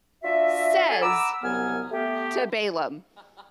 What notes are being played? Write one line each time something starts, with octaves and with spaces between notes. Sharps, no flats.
D4 F4 F#4 E5
D4 A4 G#5
F#5 A#5 B5 D6 E6
C2 F#2 F#3 B3 G#5 F6
A3 B3 G4